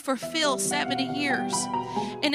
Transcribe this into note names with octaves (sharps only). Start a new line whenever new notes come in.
E2 E5
G3
E5
E2
F#5
F5
B2
E2 F#5
G3 G5
E2 B5
B2 A#5
G#3 G#5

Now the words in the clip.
fulfill 70 years. And